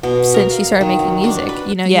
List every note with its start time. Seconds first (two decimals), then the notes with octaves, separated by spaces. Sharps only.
0.03 B2
0.34 A#4
0.51 F5
0.81 D#3
0.99 F#3
1.24 D4
1.49 B4